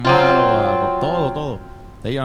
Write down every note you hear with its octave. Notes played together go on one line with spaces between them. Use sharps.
F#3 C4 F4